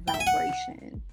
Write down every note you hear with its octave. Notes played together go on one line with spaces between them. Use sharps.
G5
E5
G#5
F#5